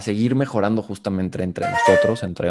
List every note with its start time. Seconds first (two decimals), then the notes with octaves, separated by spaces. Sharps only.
1.62 F5
1.74 A#5
1.85 D5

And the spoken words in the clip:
seguir mejorando justamente entre nosotros, entre